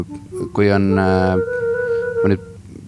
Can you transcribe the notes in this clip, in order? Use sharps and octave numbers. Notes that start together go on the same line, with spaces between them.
D4
F#4
F4
G4
G#4
A4
A#4
B4
A#4
B4
A#4
B4
A#4
B4
A#4